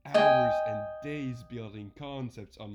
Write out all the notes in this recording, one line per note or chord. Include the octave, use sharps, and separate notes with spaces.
D#5 G5 G#5